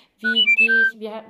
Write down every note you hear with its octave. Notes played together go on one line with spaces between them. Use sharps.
F#6
F#7
D7
E7
G6